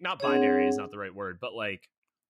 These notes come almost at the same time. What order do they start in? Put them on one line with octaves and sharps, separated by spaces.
C#5 G#4 D4 C4 F#5